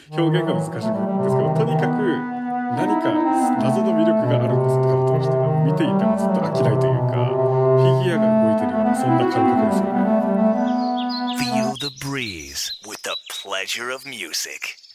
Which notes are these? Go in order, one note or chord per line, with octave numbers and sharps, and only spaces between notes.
D#3
E3
F#3
A3
G3
G3
C3
C3
D#3
E3
D#3
B3
D#4
E4
E4
D#4
C4
B3
A3
B2
B2
C3
D#3
C3
D#3
F#3
G3
A3
G3
F#3
E3
C3
C3
B2
B2
C3
C3
C3
A3
B3
A3
B3
C4
E4
F#4
C4
B3
A3
G3
G3
B3
A3
G3
A3
B3
A3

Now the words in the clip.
表現が難しいんですけどとにかく何か謎の魅力があるんですよカブトムシっていうのは見ていてもずっと飽きないというかフィギュアが動いてるようなそんな感覚ですよね。Feel the breeze with the pleasure of music.